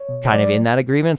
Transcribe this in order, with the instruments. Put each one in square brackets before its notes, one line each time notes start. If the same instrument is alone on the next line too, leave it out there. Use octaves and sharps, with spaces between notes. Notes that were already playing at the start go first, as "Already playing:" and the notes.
Already playing: [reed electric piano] C#5
B2
F#3 D5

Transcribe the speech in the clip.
kind of in that agreement.